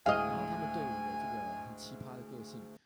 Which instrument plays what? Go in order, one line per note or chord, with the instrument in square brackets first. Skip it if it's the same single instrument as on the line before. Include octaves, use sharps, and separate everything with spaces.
[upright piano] D2 A2 G#3 [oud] D#5 F5 [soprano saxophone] G#5